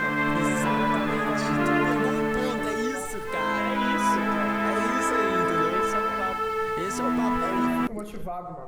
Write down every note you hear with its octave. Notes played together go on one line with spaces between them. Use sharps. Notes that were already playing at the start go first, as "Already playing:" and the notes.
Already playing: D3 A3 D4 C5
B4
G#4
F4
A4
G#3 C4 E4 C5
B4
A4
E3 B3 E4